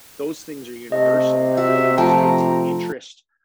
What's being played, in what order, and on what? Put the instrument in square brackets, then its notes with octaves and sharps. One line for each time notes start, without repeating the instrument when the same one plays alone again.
[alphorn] C3 [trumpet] A3 [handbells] D#5
[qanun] F#4 [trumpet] E5
[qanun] F3 A3 [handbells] G5 [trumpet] A#5